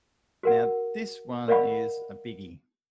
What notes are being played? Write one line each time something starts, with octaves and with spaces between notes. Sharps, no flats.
F#4 A#4 F#5
A#4 D5 D#5 F5 F#5 B5